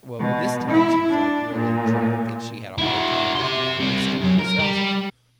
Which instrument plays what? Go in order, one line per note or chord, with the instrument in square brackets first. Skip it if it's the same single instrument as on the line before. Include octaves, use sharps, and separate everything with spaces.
[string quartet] B2
E4
D4
A#2
[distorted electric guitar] E4 F#4
G4 C6
G3 C4
F#2 F#3
A#4
G3